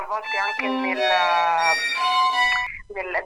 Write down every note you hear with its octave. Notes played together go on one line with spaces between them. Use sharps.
A5
C4
D#5 F#5
A#6 D7
F#5 C6
F#5 B5